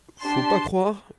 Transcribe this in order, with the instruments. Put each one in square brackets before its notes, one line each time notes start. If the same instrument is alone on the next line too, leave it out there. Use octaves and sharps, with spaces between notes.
[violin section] D4 G4 A5 C6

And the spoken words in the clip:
faut pas croire